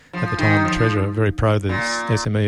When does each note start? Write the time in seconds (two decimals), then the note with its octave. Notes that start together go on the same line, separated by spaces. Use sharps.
0.13 F3
0.39 D#3
0.65 F3
1.69 A#2